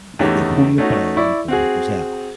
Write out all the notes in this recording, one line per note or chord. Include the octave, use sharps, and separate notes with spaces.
E2 A3 C#4 D#4 G4
A3 C#4 D#4 F#4
E4 D5 C#6
C4 F#4 G#4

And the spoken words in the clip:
de, de, junio para adelante. O sea,